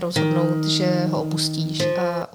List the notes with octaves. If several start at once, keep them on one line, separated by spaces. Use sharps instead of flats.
D#3
F3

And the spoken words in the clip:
rozhodnout, že ho opustíš a